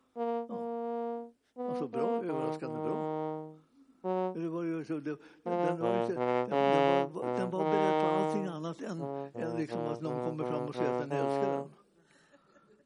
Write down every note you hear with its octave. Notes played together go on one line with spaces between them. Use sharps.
A#3
A#3
B3
A#3
D#3
D#3
F#3
F3
A#2
B2
C#3
B2
D#3
C#3
A#2
A#2
B2
B2
B2
C#3